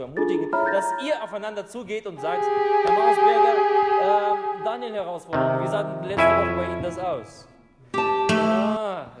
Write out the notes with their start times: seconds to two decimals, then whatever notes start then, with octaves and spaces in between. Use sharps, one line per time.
0.17 D4 F4 G#4 A4 A6
0.34 E4
0.53 C#5 E5 A#5 B5 F6
0.65 F6 G6 A6 A#6
0.78 A#5
2.23 G4 G#4
5.33 C3 D#3
6.17 F2 C#4 E4 E5 G#5
7.94 G4 A5
8.29 A3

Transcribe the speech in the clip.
ermutigen, dass ihr aufeinander zugeht und sagt, Herr Mausberger, äh, Daniel Herausforderung, wie sah denn letzte Woche bei Ihnen das aus? Naja,